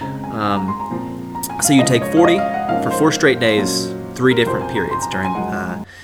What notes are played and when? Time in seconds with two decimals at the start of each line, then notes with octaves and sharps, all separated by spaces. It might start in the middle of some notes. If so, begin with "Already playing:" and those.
0.01 C#3 G#3 C4 A#5
0.24 G#5
0.45 G#5
0.56 A#5
0.68 C6
0.80 A#5
0.90 A#2 F3 C4
1.35 A#5
1.50 G#5
1.65 F5
1.79 C#3 F3 G#3 D#5
2.01 C#5
2.17 F5
2.24 D#5
2.38 F5
2.54 F#5
2.68 G#2 F3 A#3 C#4 F5
2.90 C5
3.57 A#2 F#3 C#4
4.31 A#4
4.46 F2 C3 F3 C5
4.61 G#5
4.75 A#5
4.91 C6
5.02 A#5
5.13 G#5
5.25 G#5
5.35 F#2 F3 G#3 F#5